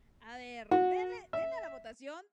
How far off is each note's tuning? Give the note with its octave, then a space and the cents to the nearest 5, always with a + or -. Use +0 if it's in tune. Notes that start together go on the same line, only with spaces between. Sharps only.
F#4 -20
E5 -10